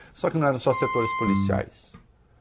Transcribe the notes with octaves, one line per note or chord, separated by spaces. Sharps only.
C6
G2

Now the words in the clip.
Só que não eram só setores policiais